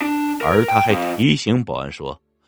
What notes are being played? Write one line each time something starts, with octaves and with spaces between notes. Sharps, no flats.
D4
A#4
G5
F2